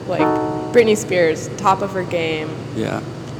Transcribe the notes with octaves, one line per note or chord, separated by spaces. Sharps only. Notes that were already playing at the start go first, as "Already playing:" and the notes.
D#4 F#4 A4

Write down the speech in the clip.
Like Britney Spears, top of her game, Yeah.